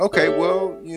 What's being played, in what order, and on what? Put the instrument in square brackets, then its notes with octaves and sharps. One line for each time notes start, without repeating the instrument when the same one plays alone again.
[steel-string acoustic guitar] G4 A4 C#5 E5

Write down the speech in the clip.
Okay, well, you